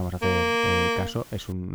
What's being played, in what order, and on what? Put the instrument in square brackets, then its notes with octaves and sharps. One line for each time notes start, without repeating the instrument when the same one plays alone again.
[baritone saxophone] A#3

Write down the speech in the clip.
vamos a hacer eh, caso. Es un